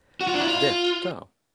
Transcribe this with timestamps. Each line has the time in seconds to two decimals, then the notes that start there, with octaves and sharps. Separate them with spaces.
0.21 F#4
0.27 F4
0.34 D4
0.41 E4
0.47 F4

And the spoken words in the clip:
Detta